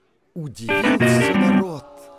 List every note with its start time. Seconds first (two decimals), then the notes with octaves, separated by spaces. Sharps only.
0.69 D4 G4
0.84 A3 B3 C4 D4 D#4 B4
1.00 B2 A#3 F4 F#4 D#5
1.20 C#4 D4 G4 A#4
1.34 F#3 G3 B3 C4 D4